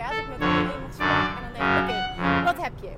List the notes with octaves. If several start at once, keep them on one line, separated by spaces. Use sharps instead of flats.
A4
F2 D3 C#5
F#2 D3 D5
F#2 C#3
F#5
F2 C#3